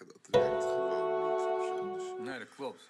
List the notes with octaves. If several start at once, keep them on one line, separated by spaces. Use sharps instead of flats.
C#3 A3 F#4 B4 A#5